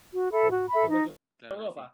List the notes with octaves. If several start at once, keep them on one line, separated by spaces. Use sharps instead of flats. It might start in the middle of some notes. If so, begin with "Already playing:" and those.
F#4
A4 E5 B5
F#4
A4 E5 B5
D#4